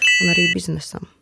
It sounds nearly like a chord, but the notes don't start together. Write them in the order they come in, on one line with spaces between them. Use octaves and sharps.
E7 F#7 B6